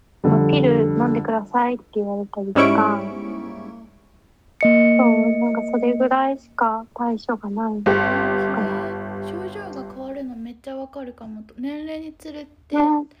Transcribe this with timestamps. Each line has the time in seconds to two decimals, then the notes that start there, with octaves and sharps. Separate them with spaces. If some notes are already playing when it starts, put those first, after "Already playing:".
0.24 F2 D3 G3
2.55 G#2 G3 C#4 E4 C#6 D7
4.61 A#3 D#5 C#7
7.86 G1 G4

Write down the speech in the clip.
う。まあ、ピル飲んでくださいって言われたりとか、あそう、なんかそれぐらいしか対処がない。ーあでもそれ症状が変わるのめっちゃわかるかも年齢につれて、ね。